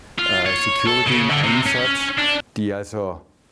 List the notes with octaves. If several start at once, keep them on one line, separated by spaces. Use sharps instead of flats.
F4
C#5
A4
C#3
D3
C3
C#4
D4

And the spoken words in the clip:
äh, Security im Einsatz, die also